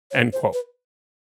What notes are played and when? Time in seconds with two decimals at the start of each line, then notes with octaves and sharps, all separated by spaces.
0.11 C#5
0.33 C5
0.53 B4